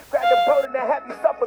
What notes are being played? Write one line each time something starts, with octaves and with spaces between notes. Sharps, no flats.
F5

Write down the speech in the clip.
Grab the boat and they have you suffer.